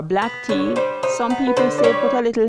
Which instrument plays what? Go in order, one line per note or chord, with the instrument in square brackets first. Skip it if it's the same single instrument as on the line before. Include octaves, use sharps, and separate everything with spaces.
[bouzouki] B3
[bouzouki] D3 [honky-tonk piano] C#5
[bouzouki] G3 [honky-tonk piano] C5
[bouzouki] D#4 [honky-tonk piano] C5
[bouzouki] B3
[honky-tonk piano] B4
[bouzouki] D3 [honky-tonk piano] C5
[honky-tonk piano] D5
[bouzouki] G3 [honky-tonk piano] C#5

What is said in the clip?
black tea. Some people say put a little